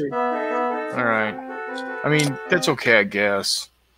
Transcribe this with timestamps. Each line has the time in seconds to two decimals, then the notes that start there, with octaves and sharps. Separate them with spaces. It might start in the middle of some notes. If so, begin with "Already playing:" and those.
0.11 B3 E5
0.31 D#4 A4
0.50 B3
0.70 D#4 A4
0.90 C4
1.10 F#4 A4
1.28 C4
1.48 F#4 A4
1.67 C4 B4
1.87 F#4 A4
2.07 C4
2.26 F#4 A4
2.45 C4 D#5